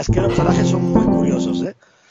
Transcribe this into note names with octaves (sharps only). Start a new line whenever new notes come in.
A2
A#2 F4
D3
C3 F3
C4
A3
F3 G3